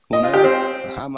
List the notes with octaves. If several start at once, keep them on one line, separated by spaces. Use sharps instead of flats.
D#5
F4
G4
C4